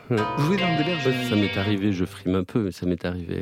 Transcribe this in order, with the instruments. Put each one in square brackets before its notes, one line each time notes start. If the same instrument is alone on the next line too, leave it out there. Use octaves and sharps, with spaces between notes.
[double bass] C2 A2 [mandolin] D#4 F4 B4 [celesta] G6
[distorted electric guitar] A#3 [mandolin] C5 [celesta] F5 C7
[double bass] G2 [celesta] B4 C#7